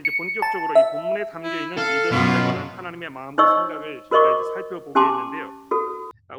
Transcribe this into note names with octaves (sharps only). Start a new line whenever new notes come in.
C#7
A5
E5
E4
A4 F5
F#2 B2 F4
D#4 C5 C#5 D#5 C#6 E6
F#4 A#4 C5 D#5 C#6 D6
C#4 G4 G#5 A5 C6 D6
F#4 A4